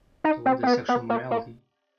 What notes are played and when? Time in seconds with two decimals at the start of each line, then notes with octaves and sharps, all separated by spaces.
0.24 D#4
0.46 C4
0.63 C4
0.67 B3
0.89 B3
1.10 A#3
1.31 A#3